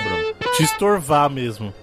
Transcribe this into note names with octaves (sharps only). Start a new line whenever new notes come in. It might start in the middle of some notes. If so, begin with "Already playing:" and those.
Already playing: A4
A4
B4
A4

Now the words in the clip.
Bruno. Te estorvar mesmo.